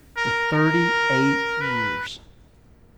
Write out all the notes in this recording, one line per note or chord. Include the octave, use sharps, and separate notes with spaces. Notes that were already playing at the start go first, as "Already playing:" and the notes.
A#4
A#4
B4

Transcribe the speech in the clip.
for 38 years.